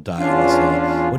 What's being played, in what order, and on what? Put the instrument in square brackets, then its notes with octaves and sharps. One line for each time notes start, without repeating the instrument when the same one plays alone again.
[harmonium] E2 C#4 D4 F4 F5